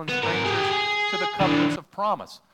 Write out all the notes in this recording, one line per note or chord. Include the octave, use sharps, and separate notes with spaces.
B3
G#2 A#4
G4 G#4
G#4
E3 D4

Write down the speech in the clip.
and strangers to the covenants of promise.